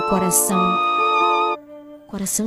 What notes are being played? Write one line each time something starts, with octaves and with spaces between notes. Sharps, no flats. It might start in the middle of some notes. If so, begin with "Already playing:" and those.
Already playing: F4 A4 E6
A#3
D4
A#3 D#6
A#3
A4
F4